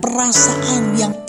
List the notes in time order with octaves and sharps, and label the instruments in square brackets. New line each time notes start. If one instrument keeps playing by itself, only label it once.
[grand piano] G1 F#2 [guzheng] E4 B4 D5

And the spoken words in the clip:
perasaan yang